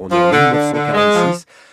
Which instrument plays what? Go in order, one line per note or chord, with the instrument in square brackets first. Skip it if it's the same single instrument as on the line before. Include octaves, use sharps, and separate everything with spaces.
[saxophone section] F3
D3
D3
D3
G#3
F3